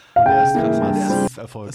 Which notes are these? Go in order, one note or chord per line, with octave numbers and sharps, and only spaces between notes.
F5
C#3 G5
E3 A#3 E4 G#4
G2
G3 C4 F4 G#4